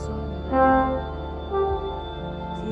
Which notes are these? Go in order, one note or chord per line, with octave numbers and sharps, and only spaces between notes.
C4
G4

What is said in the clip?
son en realidad? Si